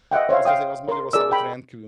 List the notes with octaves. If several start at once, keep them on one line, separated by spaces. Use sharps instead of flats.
D#5 E5 F#5 G5
C5 C#5 E5 F5
F5 G5 D#6
A#4 A#5 C6
G#4 A#4 D5 E6
G5 B5